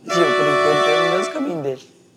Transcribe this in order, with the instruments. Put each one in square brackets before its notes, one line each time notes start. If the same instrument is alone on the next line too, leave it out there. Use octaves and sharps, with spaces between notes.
[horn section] F#4 D5 E5